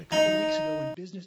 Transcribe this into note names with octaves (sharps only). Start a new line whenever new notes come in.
D#4